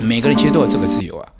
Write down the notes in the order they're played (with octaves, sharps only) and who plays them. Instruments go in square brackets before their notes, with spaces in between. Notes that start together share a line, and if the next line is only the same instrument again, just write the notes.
[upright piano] A3
[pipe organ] G3 A#3 D4 G4 [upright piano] G#3